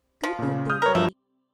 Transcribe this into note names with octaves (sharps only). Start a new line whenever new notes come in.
F3
A#2 C#3
D#6 F6 G6
A#4 B4 C#5
G2 F3 F#3 A3